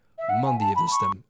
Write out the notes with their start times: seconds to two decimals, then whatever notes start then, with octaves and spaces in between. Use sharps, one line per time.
0.18 E5
0.29 F#5
0.45 G#5
0.60 A5
0.75 B5
0.91 C#6